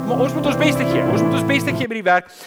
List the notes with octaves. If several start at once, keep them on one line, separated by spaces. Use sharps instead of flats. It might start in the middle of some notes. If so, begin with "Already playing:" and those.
Already playing: C3 E3 C4
C4
D4
C3 E3 C4
D4
E4
F4
A2 E3 E4
C3 F3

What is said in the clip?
maar ons moet ons bes te gee. Ons moet ons bes te gee by die werk.